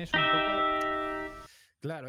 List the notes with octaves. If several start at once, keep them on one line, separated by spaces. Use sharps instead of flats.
D#4 G4 E5